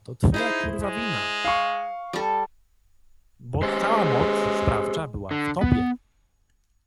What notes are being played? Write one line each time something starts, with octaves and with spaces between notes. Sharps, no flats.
D#4 E4 G#4 C5
G#3
F5 C#6
G3 A4
G#3 G4 G#4 C5
D3
B3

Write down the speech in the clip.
To twoja kurwa wina. Bo cała moc sprawcza była w tobie.